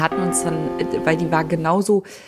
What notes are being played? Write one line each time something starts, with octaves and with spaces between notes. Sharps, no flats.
F3 C4 G4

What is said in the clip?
hatten uns dann, weil die war genauso,